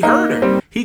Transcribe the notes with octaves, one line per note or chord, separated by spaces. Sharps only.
A#3 D#4
G3 C4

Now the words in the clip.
heard her. He